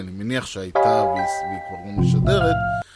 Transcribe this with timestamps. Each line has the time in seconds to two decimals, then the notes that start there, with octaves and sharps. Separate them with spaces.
0.75 G4 C#5 D#5 F5 G#5 B5
1.16 G5 B6
1.96 G1 C3 F3
2.22 B1 A2 E5
2.41 F5 F6